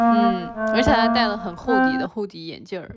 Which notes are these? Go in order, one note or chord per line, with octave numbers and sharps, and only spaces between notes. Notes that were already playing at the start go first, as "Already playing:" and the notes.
Already playing: A#3
A3
A3
A#3
C4